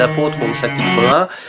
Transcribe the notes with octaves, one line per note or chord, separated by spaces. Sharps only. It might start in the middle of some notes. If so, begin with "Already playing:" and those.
Already playing: D#3
C#3
C#3 F#3